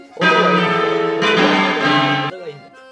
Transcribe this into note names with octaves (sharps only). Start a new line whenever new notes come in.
F3 D#4 B4
E2 A4
G3 B4
F#3 B3 D4
C#3 A3 C4